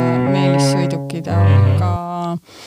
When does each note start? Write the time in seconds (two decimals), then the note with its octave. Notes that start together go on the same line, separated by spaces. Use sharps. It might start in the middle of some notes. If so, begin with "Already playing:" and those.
Already playing: B2
0.26 C#3
1.27 G2